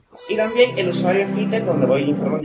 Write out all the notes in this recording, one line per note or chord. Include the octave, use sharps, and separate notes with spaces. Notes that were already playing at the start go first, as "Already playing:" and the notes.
B4 B5
C3 E3 G3
F#3 G3 A#3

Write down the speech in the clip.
y también el usuario en Twitter donde voy informando